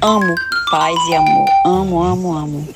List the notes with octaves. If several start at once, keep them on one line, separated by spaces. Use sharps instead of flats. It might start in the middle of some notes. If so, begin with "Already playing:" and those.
C6
G#6
G6
F6
D6
C6
B5
G5
G5
G5